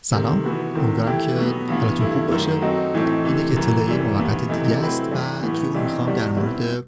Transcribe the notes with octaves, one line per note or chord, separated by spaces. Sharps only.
C3 D#3 A3
E3 B3 F#4 B4
E2 D#3 A3 C4
E3 A3 E4 G4
B2 F#3 B3
G2 E3 B3
G2 E3 A3 E4
F#2 D#3 A3
F#3 C4 D#4 F#4 A4
A2 E3 A3 C4 D#4
C3 E3 A3
F#2 E3 A3
F#2 E3 G3
G2 E3 B3
C3 E3 A3 D#4
F#3 A3 C4 E4 B4
G2 E3 G3
A2 E3 B3
G2 E3 G3 C4 D#4
E2 B2 G3
B2 G3 C4 E4 B4